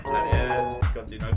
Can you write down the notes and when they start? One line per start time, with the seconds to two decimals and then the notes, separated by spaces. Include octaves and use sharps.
0.05 C#3 A#5
0.16 E3
0.28 C#3
0.39 B2
0.49 B2 G#5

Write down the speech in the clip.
¿Planean continuar